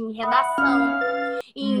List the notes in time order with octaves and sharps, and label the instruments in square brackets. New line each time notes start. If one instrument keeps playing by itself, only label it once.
[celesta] E5 B5 D#6 [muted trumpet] F#5
[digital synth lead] C#4 [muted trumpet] F5 [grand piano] F6
[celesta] B4 [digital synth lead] A6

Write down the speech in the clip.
em redação, em uhum.